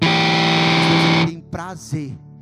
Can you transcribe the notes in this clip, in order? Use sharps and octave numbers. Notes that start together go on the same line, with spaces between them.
E3 G4